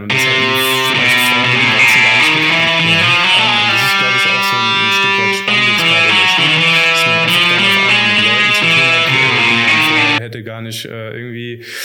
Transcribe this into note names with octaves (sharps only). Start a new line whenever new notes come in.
C3
C3
B2
B2
A#2
A2
A#2
A2
D#3
E3
E3
F3
F#3
A3
G#3
G3
G#3
E3
F#3
E3
D#3
E3
F3
G3
G#3
G#3
E3
C3
B2
A#2
D#3
D3